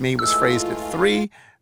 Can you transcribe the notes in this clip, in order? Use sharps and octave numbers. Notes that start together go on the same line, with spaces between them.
E3 G#3 A3 F4 E6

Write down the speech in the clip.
me was phrased at three,